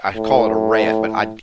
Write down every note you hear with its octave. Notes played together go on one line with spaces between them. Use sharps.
A2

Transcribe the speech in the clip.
I call it a rant, but I,